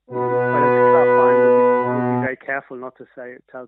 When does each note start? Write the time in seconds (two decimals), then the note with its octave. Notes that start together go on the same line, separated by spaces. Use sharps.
0.11 B2 B3 B4
1.84 B2